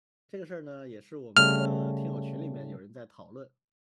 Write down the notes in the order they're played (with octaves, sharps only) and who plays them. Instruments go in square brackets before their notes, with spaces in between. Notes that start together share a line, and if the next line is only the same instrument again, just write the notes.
[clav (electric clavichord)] C#3 G3 A3 [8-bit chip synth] F6